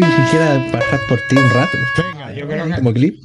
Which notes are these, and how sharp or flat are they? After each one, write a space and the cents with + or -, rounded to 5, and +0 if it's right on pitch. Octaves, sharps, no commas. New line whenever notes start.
E4 +0
C#5 -5
C#5 -5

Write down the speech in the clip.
y se hiciera pasar por ti un rato. Venga, yo creo que, como clip.